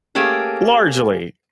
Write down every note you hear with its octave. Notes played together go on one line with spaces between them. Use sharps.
A3 A#3 C#4 G4 G#4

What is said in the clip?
largely,